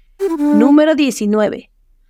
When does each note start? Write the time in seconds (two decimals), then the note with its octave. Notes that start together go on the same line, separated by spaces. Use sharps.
0.20 G4
0.29 E4
0.38 D4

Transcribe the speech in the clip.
Número 19.